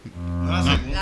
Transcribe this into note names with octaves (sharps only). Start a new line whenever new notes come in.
F2